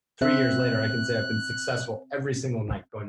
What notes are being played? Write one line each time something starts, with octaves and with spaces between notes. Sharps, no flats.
C4 C5 E5 F#6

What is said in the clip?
three years later, I can say I've been successful every single night going